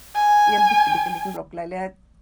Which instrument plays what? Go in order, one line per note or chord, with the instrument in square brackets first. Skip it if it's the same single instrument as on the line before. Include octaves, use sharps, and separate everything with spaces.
[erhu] G#5